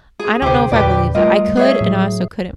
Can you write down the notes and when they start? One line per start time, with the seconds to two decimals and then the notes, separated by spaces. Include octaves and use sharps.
0.20 G#4
0.42 D2 C3 G4 G#4 C5
0.72 E2 A#2 D3 G4 B4 D5
1.15 G3 A3 F4 A#4 D#5
1.57 G#4 C#5 E5
1.80 A2 F#3